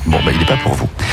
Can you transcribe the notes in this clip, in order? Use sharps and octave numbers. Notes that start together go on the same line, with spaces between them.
G#2
D3
F#2
F2
D3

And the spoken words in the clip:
Bon, bah, il est pas pour vous.